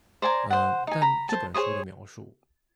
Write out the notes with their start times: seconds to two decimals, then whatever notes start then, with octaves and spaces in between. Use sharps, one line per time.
0.22 C5 D5 G#5 A#5
0.50 C5 F#5
0.87 D#4 G#5
1.02 A#5 B5
1.29 C5 A5
1.54 G#4 C5 C#5 D#6